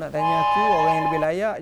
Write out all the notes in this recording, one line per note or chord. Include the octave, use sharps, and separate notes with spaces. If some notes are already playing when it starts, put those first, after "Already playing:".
D5 G#5 B5 C6